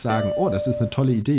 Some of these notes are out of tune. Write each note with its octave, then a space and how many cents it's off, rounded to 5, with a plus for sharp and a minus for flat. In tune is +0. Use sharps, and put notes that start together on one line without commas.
D5 +15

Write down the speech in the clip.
sagen, oh, das ist eine tolle Idee.